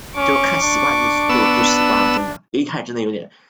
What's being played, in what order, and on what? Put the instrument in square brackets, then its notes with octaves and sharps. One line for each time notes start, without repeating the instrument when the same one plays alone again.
[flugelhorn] C#4 [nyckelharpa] C#6 D6
[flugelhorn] D4
[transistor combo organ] B3 E6